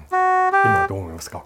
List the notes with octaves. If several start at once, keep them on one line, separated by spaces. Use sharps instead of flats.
F#4
G4